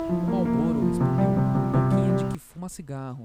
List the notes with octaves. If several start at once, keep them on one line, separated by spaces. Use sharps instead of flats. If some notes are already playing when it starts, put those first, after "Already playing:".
Already playing: E4
F3
A#3
A#3
A#3
F3
C3
G3
C3
C3
C3
G3
G3